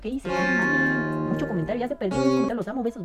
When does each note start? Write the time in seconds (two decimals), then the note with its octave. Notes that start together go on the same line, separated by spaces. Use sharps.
0.25 F3 F#3 C#4
0.60 D#2
2.11 C3 C#4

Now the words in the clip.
que hice, ya no mamen, mucho comentario, ya se perdieron esos comentarios, los amo, besos,